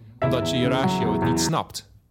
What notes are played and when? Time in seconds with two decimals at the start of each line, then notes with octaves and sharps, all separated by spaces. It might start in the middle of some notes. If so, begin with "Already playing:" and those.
0.22 E2 E4 E5
0.42 E2
0.62 C#3
0.83 F#3
1.02 E2
1.22 E2